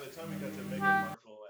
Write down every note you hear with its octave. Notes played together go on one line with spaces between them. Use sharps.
G2 D#3 G3
G4